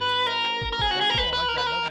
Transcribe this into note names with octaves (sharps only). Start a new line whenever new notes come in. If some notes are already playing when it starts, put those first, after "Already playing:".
Already playing: B4
A#4
A#4
G#4
F#4
G#4
A#4
B4
B4
A#4
B4
A#4